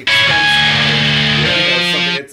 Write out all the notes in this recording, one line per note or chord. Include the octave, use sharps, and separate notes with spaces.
E4 C#5
D2 G#5
F3